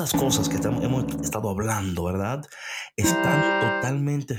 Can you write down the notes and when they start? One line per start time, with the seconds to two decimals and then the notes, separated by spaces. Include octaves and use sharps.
0.14 D2 E3 C#4 D4
3.04 G3 E4 C5 A#5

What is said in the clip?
esas cosas que estamos, hemos estado hablando, ¿verdad? Están totalmente